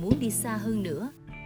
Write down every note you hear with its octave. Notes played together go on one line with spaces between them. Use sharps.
A#2 E3 G3 G#3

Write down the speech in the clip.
muốn đi xa hơn nữa,